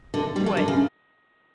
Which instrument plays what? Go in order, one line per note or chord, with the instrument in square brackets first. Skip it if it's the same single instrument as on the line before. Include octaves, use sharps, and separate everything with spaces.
[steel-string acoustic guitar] D3
G3
F#3
D3
C#3